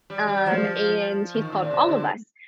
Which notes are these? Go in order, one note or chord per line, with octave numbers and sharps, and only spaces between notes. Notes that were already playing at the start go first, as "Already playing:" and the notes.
G3
G3
F3
D#3
A#2
C3
D3